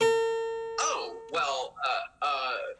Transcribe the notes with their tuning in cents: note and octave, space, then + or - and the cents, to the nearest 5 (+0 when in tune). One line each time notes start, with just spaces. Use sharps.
A#4 -45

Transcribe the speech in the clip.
Oh well, uh, uh,